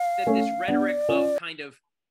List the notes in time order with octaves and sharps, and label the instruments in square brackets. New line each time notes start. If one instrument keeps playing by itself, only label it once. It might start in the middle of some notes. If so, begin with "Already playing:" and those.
Already playing: [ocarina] F5
[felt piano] A3 C#4
[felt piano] B3 D4 [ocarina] D5
[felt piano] C#4 F4